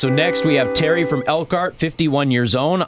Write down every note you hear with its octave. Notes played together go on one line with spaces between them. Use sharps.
C#4 D#4 G4 B4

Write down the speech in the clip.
So next we have Terry from Elkhart, 51 years old.